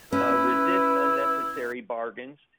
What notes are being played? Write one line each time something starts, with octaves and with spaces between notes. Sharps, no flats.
C#4 E4 B4